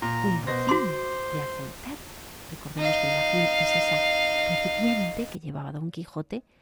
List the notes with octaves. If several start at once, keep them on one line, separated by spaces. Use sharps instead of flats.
A#2 A#5
B2 C5 A#6
F#4 C6 D6
D#4 F5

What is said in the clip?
un bacín de aceitar. Recordemos que el bacín es esa recipiente que llevaba Don Quijote